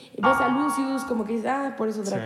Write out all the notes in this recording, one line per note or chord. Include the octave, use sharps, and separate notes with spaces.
G5 G#5 A#5 C#6 D6 F6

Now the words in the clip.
ves a Lucius como que dices, ah, por eso otra Sí.